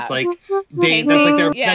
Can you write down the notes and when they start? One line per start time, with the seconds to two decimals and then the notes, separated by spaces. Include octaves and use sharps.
0.22 F4
0.49 G4
0.77 F4
1.04 D4